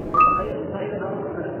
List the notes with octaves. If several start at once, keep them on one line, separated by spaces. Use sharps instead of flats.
D6 D#6 E7